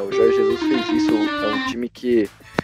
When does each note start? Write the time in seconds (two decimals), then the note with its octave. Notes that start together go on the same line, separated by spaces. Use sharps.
0.12 G4
0.50 F4
0.61 D#4
0.74 F4
0.89 D#4
1.26 D4
1.53 C4